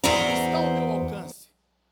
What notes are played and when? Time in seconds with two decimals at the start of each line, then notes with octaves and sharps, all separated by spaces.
0.04 E2 E3 F#4 C5 D5 A#5